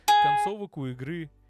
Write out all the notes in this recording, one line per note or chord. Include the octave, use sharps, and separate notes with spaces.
G#4